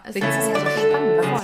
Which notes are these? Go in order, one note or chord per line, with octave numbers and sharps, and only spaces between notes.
C#3 E3 A3 C#4 E4 A4
D3 F#3 A3 D5
D5
A4
D3 F#3 A3
C#3 F3 G#3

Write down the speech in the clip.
Es Deswegen ist das ja so viel. spannend, weil man Voll.